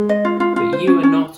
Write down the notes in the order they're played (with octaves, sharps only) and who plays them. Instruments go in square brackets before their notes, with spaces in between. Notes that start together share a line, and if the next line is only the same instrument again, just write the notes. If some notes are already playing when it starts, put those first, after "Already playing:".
Already playing: [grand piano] G#3
[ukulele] D#5
F4
F4
F4
C5
C#4
C#4